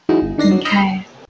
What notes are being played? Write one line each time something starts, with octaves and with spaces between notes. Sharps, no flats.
E3 F#3 G#3 D#4
G1
D#3 D4 A#6 C7
F#3
D#5 A#5 B5 E6 F6 G6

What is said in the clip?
Okay.